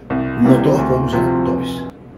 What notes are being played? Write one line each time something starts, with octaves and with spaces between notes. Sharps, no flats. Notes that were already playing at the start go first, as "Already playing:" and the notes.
C2
C3 G3 A#3 E4
D2
C3 F3 C4
F1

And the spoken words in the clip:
no todos podemos ser actores.